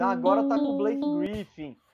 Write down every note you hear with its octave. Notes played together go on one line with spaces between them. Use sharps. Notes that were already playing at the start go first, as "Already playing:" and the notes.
Already playing: B3
C#4
D4
C#4
D4